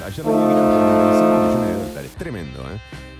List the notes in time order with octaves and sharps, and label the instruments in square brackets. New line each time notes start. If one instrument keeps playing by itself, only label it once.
[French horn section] F3 A3 [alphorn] D#4